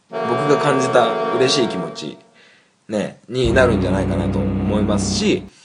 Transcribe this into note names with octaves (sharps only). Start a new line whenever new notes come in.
C#3 E3 F#3 A3 A#3
C2 G2 F#3